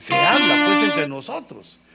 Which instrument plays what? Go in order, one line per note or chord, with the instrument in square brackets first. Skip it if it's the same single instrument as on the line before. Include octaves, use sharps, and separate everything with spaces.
[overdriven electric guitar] F4
D4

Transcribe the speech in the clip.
se habla pues entre nosotros.